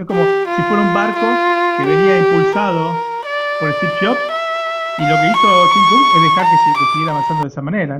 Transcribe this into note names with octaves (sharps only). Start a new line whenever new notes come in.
G4
F4
F4
G4
A#4
D5
E5
F5
C#6
A#5
D6
A#5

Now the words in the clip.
Es como si fuera un barco que venía impulsado por Steve Jobs, y lo que hizo Tim Cook es dejar que, que siguiera avanzando de esa manera.